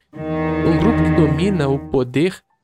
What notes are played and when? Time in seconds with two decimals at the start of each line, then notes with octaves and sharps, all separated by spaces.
0.16 E2 D#3